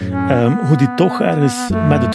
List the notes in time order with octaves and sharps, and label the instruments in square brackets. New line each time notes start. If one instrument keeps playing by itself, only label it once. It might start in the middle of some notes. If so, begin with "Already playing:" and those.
Already playing: [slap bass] F#2 A2
[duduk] C#4
B3
[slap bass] F#2 [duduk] A3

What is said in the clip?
um, hoe die toch ergens met het